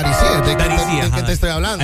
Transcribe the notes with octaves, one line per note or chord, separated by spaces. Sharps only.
D#2 F5
D#5
D5
F3 D#5
D#2
D#2 G5